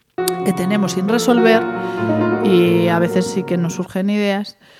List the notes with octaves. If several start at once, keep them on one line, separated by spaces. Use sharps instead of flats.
F3 F#4
C#3
F3
F3
A#3 A4
A#4
F#3
F#4
A#2 F4
F#3
A2 F4
D#4
A#3 F4
F#4
A#3 A4
A2
A#3 A#4
F#3
C#3
F#3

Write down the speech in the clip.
que tenemos sin resolver y a veces sí que nos surgen ideas